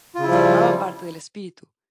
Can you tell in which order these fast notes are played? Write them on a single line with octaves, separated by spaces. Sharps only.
F4 C#3 E4 F3 G3